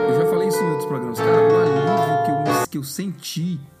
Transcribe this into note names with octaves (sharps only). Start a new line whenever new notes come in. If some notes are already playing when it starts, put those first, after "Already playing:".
Already playing: D3 F#3 A#3 D4 A#4
B4
A#2 F3 A3 C#4 A4
G#4
F#4
F#4
F4
E4
F4
B2 G#3 B3 D4 F#4